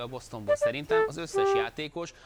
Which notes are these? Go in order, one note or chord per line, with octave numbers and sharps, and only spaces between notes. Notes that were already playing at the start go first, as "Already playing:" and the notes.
D5
D5
A4
G4